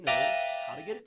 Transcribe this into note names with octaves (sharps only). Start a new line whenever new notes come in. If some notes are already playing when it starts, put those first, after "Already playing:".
B4 D5 E5 F5 G5 A#5